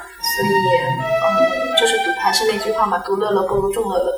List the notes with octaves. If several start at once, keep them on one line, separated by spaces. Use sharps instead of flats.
A#5
E5
G5
A5
E5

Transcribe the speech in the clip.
所以，嗯，就是独还是那句话嘛，独乐乐不如众乐乐。